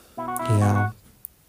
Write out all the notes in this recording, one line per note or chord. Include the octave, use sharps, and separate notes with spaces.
B2 E4
F#4
B2 E4
B2 F#4
F#4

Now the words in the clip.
yeah,